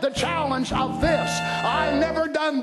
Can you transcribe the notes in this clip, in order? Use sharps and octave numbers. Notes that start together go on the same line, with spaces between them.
F1 E3 C5
A#1 D#2 D#3 F#3
E3 F5 A5
D2